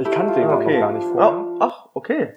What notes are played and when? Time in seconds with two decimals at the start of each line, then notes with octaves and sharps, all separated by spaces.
0.05 A3 E4 G4
0.28 F4
0.49 D4
0.72 F3